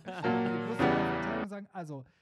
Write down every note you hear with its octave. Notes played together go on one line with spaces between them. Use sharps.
A#2 F#3 A#3 A5
E2 C#3 E3 G3 B3